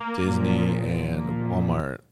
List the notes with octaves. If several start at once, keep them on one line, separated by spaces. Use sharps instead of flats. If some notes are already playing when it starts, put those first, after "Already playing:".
Already playing: A#3
A#2 F3
A#2 F3 A#3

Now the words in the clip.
Disney and Walmart